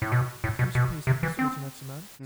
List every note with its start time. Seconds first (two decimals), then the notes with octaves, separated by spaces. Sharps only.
0.02 A2
0.12 B2
0.44 A2
0.59 B2
0.75 B2
1.07 C3
1.23 E3
1.39 C4